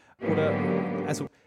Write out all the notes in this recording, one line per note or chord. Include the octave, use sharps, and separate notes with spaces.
G#2 D3 F#3 A#3 B3 G4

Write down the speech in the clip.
Oder, also